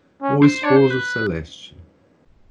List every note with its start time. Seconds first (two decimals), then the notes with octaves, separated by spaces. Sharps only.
0.23 C#4
0.43 C5
0.63 D4 C#5
0.76 C5
0.90 B4